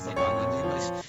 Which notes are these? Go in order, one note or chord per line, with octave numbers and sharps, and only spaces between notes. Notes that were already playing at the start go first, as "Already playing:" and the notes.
Already playing: F#2
F2 C#5 C#6
F3